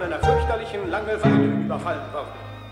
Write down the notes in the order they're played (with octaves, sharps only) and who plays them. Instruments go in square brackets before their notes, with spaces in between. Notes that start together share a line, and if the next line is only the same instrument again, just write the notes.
[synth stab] D2 A#4 G5
A2 C#3 E3 G#3 C#4